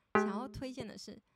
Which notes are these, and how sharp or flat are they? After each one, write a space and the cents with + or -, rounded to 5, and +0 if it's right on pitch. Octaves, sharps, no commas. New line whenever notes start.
G#3 +35 G4 +0